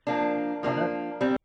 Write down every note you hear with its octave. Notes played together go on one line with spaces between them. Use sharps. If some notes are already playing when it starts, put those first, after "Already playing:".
F3 A#3 D4
F3 A#3 D4
G3 C4